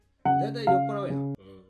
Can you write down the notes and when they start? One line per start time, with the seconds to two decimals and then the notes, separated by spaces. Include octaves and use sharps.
0.25 C#3 F#5
0.67 C#3 F5
1.10 C#3